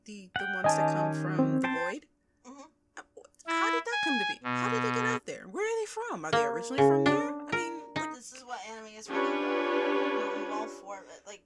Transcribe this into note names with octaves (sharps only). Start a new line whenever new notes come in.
F#5 G5
D#3 C#4 G4 D#5 G#5 A5
C4
C5 G5 A5
E4
G#5
B2
A#3
C#3
D4
A#4
D#4
C#4 D4 F4 G4 B4 C#5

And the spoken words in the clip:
the, the ones that come from the void. Mhm. Uh, How did that come to be? How did they get out there? Where are they from? Are they originally from there? I mean, like This is what anime is really well well- known well for. Like